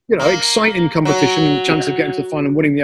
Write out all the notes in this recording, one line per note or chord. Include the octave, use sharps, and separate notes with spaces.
A#3
F#3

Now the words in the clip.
you know, exciting competition and the chance of getting to the final and winning the